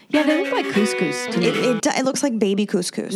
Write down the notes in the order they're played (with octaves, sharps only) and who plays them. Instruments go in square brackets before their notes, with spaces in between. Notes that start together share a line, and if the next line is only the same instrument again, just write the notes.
[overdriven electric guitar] C#4 [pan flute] C#5
[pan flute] D5
C5
G#4
G4
[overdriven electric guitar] B3 [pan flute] F#4
[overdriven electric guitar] A3
[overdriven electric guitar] A#3 [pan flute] F4
[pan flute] G#4
[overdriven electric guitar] E3
[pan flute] A4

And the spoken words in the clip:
Yeah, they look like couscous to me. It, it, it looks like baby couscous.